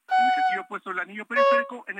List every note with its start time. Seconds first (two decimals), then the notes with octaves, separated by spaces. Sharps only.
0.10 F#5
1.36 C#5